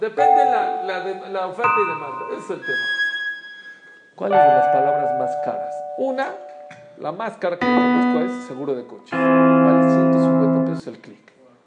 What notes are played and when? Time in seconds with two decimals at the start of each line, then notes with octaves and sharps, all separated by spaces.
0.17 A4 F#5 G5
1.64 A#5 C6 D#6 F#6 D7 E7
2.64 G#6
4.31 D5 F#5 A5
7.61 B3
9.12 E3 C4 F4 G#4